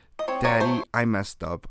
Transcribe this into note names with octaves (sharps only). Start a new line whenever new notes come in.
D#5
C4 C#5
F#3 C#5
A3 C5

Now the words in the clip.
"Daddy, I messed up.